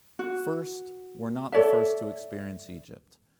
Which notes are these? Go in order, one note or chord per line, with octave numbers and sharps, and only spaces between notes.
F#4
A4 C#5 D5 E5